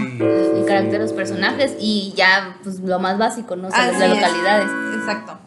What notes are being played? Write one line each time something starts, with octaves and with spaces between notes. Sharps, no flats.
E4 F#4 G4 A4 C5 D5
A3 C#4 F4 C5 G#5
E4 B4 C#5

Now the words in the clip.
Sí, el, sí, el carácter de los personajes y ya pues lo más básico, ¿no? O sea, las es. localidades. Exacto.